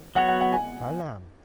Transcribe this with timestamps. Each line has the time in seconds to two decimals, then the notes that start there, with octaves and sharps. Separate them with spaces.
0.15 F#3 B3 F#4 C#5 F#5
0.28 F#5
0.41 F#5
0.52 G#5